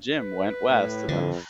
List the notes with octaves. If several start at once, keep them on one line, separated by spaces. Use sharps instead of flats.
B4
A2
F2 D3